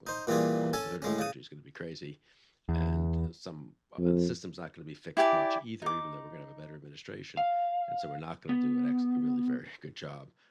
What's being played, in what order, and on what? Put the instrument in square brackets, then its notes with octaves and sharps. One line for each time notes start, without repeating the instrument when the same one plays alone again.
[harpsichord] D#4 C5
A#2 E3 G3 F4 G#4
C#4 A4 G#5 A5
A2 G#3 C#4
C#3 D#6
[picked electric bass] E2
[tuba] F2
[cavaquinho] E4 G4 D5 G#5
D#4 D6
[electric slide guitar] F5
B3